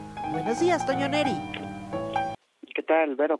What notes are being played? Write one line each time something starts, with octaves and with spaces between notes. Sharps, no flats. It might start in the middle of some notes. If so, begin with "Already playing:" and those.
Already playing: G#2 D#3 G#5
G#5
G#2 D#3 G5
F#5
G5
A#2 F3 G5
G5
G5
A#2 F3 F#5
F5
G5
G2 D#3 G5
G2 D#3
A2 E3 C#5
G5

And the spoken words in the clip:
Buenos días, Toño Neri. ¿Qué tal, Vero?